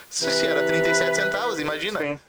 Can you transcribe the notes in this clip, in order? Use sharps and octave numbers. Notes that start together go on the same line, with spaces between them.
C3 E3 B4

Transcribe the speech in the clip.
Se era 37 centavos, imagina. Sim.